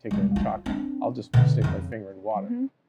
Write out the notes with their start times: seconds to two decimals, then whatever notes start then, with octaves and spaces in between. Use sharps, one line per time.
0.11 E1 G3
0.36 F4
0.66 C4 D4
1.33 B2 D3
1.62 F2 C#3